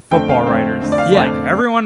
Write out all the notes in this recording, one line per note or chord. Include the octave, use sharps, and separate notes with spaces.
F2 D3 A3 C4 G5
F5
F2 D3 A3 C4
F2 D3 A3 C4
D5
F5
F2 D3 A3 C4